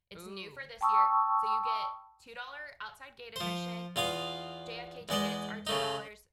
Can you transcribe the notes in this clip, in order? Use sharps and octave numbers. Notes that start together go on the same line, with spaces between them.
G5 A5 B5 C#6 D#6 E6
F3 C5
E2 F4 F5 D#6
E2 G#3 D5 D#5
C#3 A3 D#4